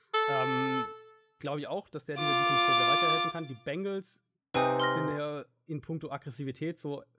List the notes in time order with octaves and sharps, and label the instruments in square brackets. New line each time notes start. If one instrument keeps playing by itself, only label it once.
[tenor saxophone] A4
[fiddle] F4 D6
[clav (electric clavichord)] C3 C4 D#4 [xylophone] B4 G#5 D#6
[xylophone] C6 F6 A#6